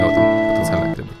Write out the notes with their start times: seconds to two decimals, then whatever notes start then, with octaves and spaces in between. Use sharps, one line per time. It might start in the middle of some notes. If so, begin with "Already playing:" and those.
Already playing: A2 D4 E5
0.17 A2
0.61 E3